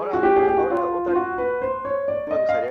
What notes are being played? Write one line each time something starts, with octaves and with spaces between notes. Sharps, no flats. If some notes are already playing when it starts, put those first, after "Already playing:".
Already playing: G#4
F#4
G4
G#4
G4
F#4
F4
F4
F#4
B4
C5
C#5
D5
D#5
F5